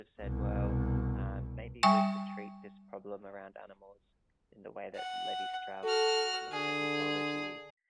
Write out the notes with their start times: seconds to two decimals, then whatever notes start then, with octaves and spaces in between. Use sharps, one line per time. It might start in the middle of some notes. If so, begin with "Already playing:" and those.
0.21 C2 B2
1.83 G3 E5 G5 G#5 C#6
4.95 F#5
5.84 F#4 A4 F6
6.53 D3 G#4